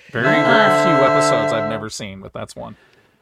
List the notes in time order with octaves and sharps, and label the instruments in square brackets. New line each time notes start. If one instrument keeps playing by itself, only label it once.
[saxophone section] D3 C5 E5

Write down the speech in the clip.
very Uh, very few episodes i've never seen but that's one